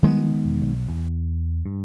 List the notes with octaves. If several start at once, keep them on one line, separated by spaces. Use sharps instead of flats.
D#3 G#3 A#3 B3